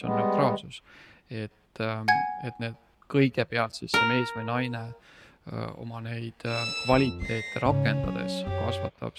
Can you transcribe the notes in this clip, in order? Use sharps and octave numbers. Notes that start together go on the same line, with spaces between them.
G3 G#3 B3
F#5 G#5 G#6
A#4
E6 E7
F2 D#3
G#3 A#6 C7
G#2 C#3 C#4 C#5
F#3
F#2 G4 C#5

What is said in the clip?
on neutraalsus. et äh,, et need kõigepealt siis see mees või naine äh, oma neid äh, kvaliteete rakendades kasvatab